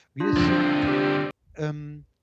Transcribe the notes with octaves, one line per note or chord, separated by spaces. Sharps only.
D4 F4
D3 F3 C4
G4